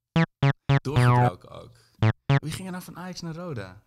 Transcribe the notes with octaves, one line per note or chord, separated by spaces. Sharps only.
E3
C#3
C#3
B2
A2
C#3